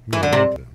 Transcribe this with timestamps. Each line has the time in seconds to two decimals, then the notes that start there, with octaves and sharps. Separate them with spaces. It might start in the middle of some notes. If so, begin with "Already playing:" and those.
0.13 E3
0.23 D3
0.33 C3